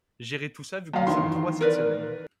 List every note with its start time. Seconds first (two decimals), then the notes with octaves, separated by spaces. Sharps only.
0.94 F#2 F5
1.07 D#3 E3 C6
1.61 A#4 B4 D5